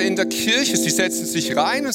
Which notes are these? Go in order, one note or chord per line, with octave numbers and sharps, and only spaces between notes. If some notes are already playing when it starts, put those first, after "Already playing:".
Already playing: A#3 E4 G4 C5
A#3 E4 G4 C5
A#3 E4 G4 C5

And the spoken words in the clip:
in der Kirche. Sie setzen sich rein und